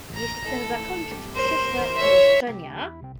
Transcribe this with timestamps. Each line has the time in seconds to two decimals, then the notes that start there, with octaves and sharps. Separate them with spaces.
0.14 A#5
0.46 A4
1.33 A#4 C5
1.97 C#5 E5